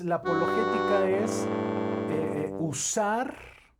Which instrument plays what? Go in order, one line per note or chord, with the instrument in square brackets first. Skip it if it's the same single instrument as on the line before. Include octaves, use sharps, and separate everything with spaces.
[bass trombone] G2 [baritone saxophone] F#4
[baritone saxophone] A2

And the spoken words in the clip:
la apologética es eh, eh, usar